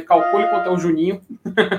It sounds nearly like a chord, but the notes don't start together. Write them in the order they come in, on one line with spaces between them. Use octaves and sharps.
F4 D#5 F5